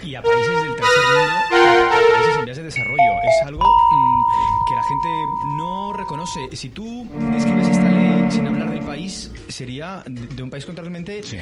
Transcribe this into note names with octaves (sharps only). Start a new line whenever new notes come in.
A#4
B4 D#6 F6 A#6
A5
F4 A#4 F#5 G5 C6
A4 A#4
C#7
F5
E5
A#5 B5
D3 F#3 A3 A#3